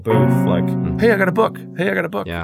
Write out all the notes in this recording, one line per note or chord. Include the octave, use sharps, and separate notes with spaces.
C3 F#3 A#3 F#4 C#5 A#5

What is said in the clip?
booth, like, Mhm. "Hey, I got a book. Hey, I got a book." Yeah.